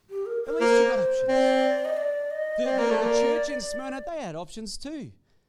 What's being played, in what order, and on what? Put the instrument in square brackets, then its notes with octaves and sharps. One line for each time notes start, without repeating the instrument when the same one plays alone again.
[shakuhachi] G4
A#4
A#4
[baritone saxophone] A#3 [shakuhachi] C5
[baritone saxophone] C4 [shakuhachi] D5
[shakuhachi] D#5
D5
D#5
[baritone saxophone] C4 [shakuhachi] D5
[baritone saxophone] A#3
A3
A#3